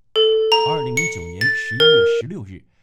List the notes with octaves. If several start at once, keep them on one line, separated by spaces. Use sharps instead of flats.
A4
A#5
C#7
A6
A#4